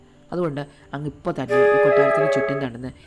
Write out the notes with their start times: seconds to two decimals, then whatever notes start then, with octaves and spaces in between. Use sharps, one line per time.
1.49 G#4 D5
1.91 E5
2.19 C#5